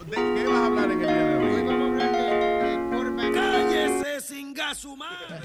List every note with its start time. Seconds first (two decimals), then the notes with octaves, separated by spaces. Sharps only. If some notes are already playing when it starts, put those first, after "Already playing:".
0.16 B3 F4 G#4 A#5
0.47 B3 F4 G#4 C#6
0.78 A#3 D#4 F#4
1.04 D#5
1.08 A#3 D#4 F#4 F5
1.39 B3 F4 G#4
1.70 B3 F4 G#4
2.00 A#3 F4 G#4 F#5
2.14 F5
2.28 A#3 F4 G#4 D#5
2.41 F5
2.61 A#3 C#4 F4
2.92 A#3 C#4 F4
3.23 A#3 C#4 F4 G#4
3.53 A#3 C#4 F4 G#4 F#5
3.84 C#4 F#4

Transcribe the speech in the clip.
¿De qué vas a hablar en el día de hoy? Hoy vamos a hablar de eh, quarterback. ¡Cállese sin gasumar!